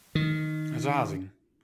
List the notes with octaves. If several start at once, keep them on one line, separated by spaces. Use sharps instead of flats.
D#3